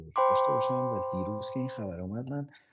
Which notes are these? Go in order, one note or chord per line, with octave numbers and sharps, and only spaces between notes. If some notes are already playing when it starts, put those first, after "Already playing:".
C5 G5 B5 C6 D6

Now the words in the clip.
وجود داشته باشن و دیروز که این خبر اومد من